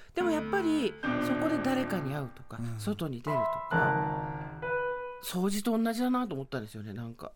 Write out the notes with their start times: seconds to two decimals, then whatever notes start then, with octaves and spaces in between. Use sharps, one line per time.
0.20 D2
1.03 D#1 B2 C4 D4 G6
3.27 E5 B5 C6
3.71 G#1 C#2 A#4 A5 F#6
4.62 B4